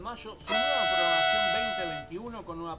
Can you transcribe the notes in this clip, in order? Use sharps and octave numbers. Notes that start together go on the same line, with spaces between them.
E5 F#5